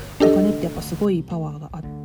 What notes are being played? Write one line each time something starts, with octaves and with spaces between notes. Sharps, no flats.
D4 G4 A4 D#5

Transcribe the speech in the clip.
お金ってやっぱすごいパワーがあっ